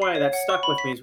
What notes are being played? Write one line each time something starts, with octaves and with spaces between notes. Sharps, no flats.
C7
C#5
F#5
C#6
B5
B6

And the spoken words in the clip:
why that stuck with me is